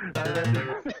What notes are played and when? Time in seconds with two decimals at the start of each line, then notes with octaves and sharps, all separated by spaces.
0.15 D#3
0.25 D3
0.35 E3
0.44 A#2
0.54 C3